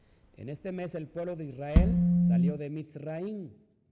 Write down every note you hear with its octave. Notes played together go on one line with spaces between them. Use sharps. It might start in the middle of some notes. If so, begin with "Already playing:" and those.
F3